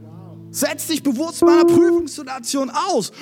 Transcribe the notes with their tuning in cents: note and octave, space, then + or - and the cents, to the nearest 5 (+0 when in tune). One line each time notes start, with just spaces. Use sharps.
F4 -40